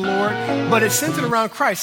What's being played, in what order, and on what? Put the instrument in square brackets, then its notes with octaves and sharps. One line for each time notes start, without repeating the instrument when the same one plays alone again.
[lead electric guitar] C4 D#4 [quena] F#5 [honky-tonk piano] F6
[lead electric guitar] A#2 [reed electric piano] G#4 A#4
[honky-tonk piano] B2 C#4
[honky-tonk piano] F#4 [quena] B4
[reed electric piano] C#3 [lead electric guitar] E3 [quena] D6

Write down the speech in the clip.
Lord. But it's centered around Christ.